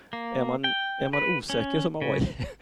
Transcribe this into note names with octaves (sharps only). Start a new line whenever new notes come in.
A#3
G5
B4
C#4
C#3